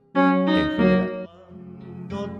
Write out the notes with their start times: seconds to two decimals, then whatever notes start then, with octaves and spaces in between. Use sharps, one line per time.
0.15 F#3 C#4
0.47 D#4
0.79 F#3 A#3